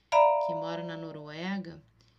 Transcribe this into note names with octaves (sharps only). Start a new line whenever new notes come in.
D5 E5 F5 A#5 B5